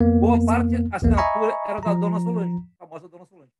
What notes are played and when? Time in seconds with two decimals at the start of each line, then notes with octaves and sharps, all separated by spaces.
0.01 F2 A#3 B3
1.02 B1 E2 A#3
1.17 D#5 E5 G#5 A#5 B5 C#6
1.83 F3 A#5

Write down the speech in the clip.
Boa parte, a assinatura era da Dona Solange, a famosa Dona Solange.